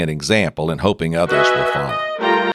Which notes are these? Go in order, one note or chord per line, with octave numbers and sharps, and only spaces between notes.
F#4 B4 D#5 E5 G#5
D#5
G3 A3 F4 A#4 G5 A#5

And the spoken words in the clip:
an example and hoping others will follow.